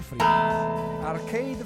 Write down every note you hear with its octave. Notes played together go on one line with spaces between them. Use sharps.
E2 G#3 A3 A#5